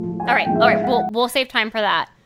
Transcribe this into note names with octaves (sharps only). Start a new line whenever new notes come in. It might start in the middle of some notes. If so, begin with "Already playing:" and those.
Already playing: A2 F3 G#3
G#5
A2 F3 G#3 G5
E5
F5
F#5